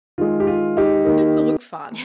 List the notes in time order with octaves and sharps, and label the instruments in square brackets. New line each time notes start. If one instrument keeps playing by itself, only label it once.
[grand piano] D#3 G#3 F4
G4
F4
D#4 G4
D#3 A#3